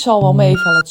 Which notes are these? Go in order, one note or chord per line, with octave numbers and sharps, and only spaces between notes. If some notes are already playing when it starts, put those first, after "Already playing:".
C#3
F6